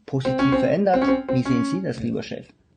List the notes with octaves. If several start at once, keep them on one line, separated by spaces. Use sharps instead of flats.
C4
C#4
C4
C4
C#4
C4
C4
C#4